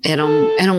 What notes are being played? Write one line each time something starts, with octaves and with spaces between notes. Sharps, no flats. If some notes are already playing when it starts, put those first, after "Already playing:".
A4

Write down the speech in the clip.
eram, eram